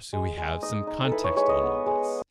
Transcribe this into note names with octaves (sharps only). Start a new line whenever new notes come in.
G#3
G#3
D#4 D#5
D#4
A4
E4 B4
C#5
G#3 C#5
D#5
B3
G#3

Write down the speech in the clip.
So we have some context on all this.